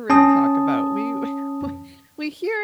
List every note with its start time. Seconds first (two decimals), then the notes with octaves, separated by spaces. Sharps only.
0.10 C#4 A5 D#6